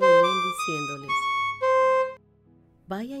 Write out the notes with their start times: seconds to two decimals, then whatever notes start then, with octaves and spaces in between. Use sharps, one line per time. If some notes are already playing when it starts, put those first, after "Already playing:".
0.01 C5
0.23 D6
0.59 D#6
1.09 C#6
1.21 C#6
1.62 C5